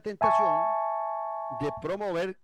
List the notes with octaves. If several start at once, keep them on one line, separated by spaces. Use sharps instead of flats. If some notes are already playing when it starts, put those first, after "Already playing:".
E5 G#5 A5 C#6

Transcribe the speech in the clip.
tentación de promover